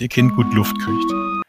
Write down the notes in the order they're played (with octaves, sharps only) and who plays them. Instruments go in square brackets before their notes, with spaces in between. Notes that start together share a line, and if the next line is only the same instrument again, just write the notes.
[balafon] G#3 [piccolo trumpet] C#6
[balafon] B3 E4
[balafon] G#3 [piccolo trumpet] C#6
[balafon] B3 E4
[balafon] G3 [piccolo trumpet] D#6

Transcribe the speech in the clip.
Ihr Kind gut Luft kriegt.